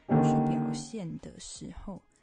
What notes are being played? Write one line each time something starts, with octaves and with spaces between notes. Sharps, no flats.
D3 D#3 A#3 C#4 D#4 G4